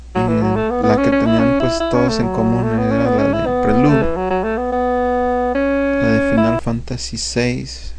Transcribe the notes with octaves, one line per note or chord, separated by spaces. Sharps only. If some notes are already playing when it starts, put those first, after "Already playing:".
F#3
E3
F#3
A3
B3
B3
C#4
C#4
E4
C#4
E4
E4
C#4
A3
F#3
A3
B3
C#4
B3
C#4
E4
B3
A3
E3
F#3
F#3
A3
B3
B3
C#4
E4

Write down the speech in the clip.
la que tenían pues todos en común era la de Prelude, la de Final Fantasy VI,